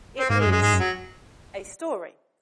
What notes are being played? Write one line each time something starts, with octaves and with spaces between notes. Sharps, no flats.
C4
G#2 A#3
G#3
F#2
G#3
G#2 G#3
F#2
F#3